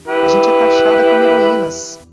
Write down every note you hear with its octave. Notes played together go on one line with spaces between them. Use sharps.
E4 G4 B4